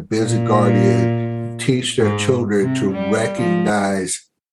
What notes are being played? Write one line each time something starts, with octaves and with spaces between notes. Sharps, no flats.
A#2
G#2
C3
G3
F3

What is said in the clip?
busy guardian teach their children to recognize